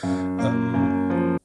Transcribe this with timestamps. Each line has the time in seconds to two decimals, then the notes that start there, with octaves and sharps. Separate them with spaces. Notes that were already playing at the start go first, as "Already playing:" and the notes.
0.03 F#2
0.39 A#3
0.74 F#2
1.10 F3